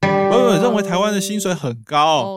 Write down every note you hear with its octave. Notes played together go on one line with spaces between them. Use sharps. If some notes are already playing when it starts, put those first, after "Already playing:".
G3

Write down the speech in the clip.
不不不，认为台湾的薪水很高。